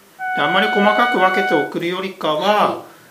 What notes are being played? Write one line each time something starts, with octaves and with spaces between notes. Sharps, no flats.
F#5
F#5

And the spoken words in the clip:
であんまり細かく分けて送るよりかは、は